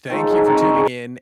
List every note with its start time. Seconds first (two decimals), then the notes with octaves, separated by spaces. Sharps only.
0.09 D#3 F3 G#3 A3
0.30 F#3 D#4
0.48 C4 C#4
0.61 G#3 D#4 C#5 D5
0.74 D3 D#3